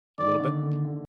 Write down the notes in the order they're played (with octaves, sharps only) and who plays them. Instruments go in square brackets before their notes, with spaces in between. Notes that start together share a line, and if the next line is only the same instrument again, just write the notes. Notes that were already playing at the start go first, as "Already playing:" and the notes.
[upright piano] D#3 [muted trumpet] D5
[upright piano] D3
D3
D3